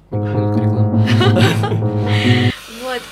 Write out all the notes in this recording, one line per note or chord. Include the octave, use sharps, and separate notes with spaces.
G#2
G#2
A2
G#2
A2
B2
G#2
A2
G#2
G#2
B2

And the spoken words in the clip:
Минутка рекламы. Вот.